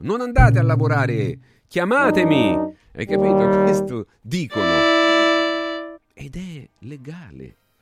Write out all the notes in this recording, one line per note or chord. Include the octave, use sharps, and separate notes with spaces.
A#2 C#3
F#2 D4 D#4
D#2 G3
E4 D5